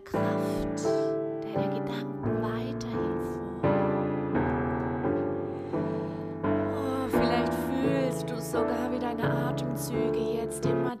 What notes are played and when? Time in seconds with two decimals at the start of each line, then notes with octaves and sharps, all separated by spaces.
0.14 A2 E3 G3 D4
0.83 D3 A3 E4 G4
1.53 C#3 G3 D4 G4 D5
2.23 A#1 A#2 A3
2.93 E2 D3 F3
3.63 F2 C#3 G3 D4 F4
4.33 E1 E2 C#3
5.03 G2 D3 F3 C#4 G4
5.73 G1 G2 E3 A3
6.43 G1 G2 D3 A3 E4
7.13 E2 E3 A#3 D4 F4
7.83 C#3 E3 A3
8.53 E2 E3 A3 D4 A4
9.23 C#2 C#3 E3 A3 D4
9.93 D2 D3 F3 A3
10.63 C#3 F3 A3